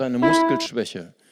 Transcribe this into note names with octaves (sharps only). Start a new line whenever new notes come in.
E4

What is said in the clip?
eine Muskelschwäche,